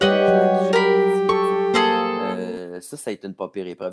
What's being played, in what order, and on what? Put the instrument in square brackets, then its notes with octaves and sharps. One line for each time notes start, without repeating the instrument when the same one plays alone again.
[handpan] G3 G4 [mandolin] B4 D#5 F#5 [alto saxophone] C#5
[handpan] F#3
[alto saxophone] G4 [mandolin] A#4 B5
[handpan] A4 [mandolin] C#6
[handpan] A#3 [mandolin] G#4 A4 C5